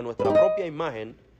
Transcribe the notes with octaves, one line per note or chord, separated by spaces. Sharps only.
B4
G4
D#4
D#5